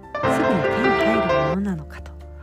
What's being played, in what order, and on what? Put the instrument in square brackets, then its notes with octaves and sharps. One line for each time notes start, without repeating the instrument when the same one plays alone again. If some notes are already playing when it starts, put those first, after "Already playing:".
[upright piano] D5
C2 C3 A3 C4 C5
C5
G4
G4
E4
G4
C5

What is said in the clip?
すぐに手に入るものなのかと